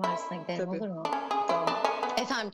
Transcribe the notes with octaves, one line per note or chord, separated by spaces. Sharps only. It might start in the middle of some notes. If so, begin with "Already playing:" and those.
E4
D4
C#4
G#4
E4
D4
C#4
B3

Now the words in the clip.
arasına gidelim Tabii. olur mu? Tamam. Efendim